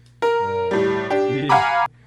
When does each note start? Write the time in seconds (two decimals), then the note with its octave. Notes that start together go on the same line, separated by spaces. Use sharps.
0.22 A#4
0.71 A2 G3
1.10 D4 G4
1.49 F5 F#5 G#5 A#5 B5 D6